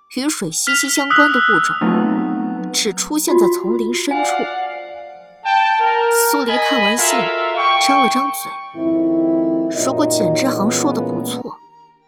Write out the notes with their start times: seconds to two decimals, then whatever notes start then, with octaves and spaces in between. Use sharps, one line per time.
0.67 F6 B6 F7
1.10 D#6 E6 F#6 B6
1.81 F#3 A3 B3 C4 D#4 F4
3.28 F4 F#4
4.11 D5 F5 F#5 G#5
5.44 G5 A5
5.79 A#4
6.49 D#5 G#5 B5
6.97 F4 F#4 A4 A#4 E5 F5
7.57 G5 C#6
8.75 F2 G#2 D#3 C4 E4
9.75 F#2 A#2 F#3 D#4 C#5 D#5
10.44 A#2 E3 G#3 A#3 B3 C#4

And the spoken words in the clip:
与水息息相关的物种，只出现在丛林深处。苏黎看完信，张了张嘴。如果简之行说的不错，